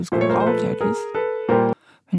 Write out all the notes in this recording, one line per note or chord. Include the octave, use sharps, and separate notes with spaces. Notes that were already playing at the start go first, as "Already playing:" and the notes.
A#2 F3 A3 C5
C#5
A#4 C5
C5
A4 B4
G#4 A#4
A4 B4
A#2 G3 A#3 A#4 C5